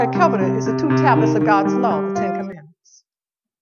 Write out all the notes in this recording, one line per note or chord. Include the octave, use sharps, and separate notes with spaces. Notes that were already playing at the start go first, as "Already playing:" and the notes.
Already playing: C3
G3
C3
C3
C3
D#3
D#3
G3
G3
F4